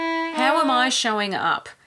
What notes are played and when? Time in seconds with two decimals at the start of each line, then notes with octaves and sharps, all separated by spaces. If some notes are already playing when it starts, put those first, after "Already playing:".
Already playing: E4
0.36 D#4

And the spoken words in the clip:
How am I showing up?